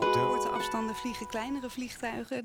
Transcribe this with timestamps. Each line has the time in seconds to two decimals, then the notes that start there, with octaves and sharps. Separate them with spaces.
0.02 G#3 F#4 B4
0.56 F#5 A5